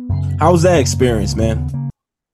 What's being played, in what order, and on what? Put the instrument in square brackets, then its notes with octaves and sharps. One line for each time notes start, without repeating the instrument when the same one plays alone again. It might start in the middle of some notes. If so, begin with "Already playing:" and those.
Already playing: [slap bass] B3
F#2 C#3
F#2 C#3
F#2 C#3 A#3
C#2 C#3
D#2 C#3 B3
B3
C#3 A#3